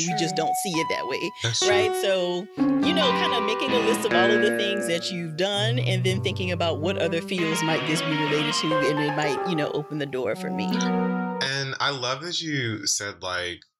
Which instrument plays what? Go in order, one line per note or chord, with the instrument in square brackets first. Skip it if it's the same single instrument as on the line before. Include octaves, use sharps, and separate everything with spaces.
[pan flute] F#5
[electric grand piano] B5
F#4
[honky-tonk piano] D3 C4 C#4
[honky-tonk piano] F#2 [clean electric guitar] G4
[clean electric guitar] G4 B4 [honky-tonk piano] C6
[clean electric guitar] A2 G#3 B3
[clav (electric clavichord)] A#2
[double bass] B2
G2
G3
[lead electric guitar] G#3
A#4
B2
E3
C#4
A#4
C2
A#3
C6
[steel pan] C5
A5
G#5
G#4
G4
[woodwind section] F#3
[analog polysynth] B3 A#4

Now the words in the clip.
We just don't see it that way. That's true. right. So, you know, kind of making a list of all of the things that you've done and then thinking about what other fields might this be related to. And it might, you know, open the door for me. And I love that you said like